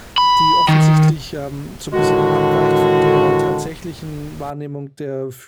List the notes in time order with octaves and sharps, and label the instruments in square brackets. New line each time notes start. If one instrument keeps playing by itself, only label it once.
[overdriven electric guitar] B5
D#3
[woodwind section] A2 D3 D#3 G#3 D4 F#4